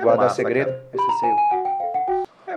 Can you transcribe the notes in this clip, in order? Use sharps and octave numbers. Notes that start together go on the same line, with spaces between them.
C5
G4
C5
G4 B5
A#5
C5 G#5
G#5
F#4 F#5
G5
A4 C5 F5
F#5
F#4 G5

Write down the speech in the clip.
É guardar massa, segredo? cara. Esse seu. É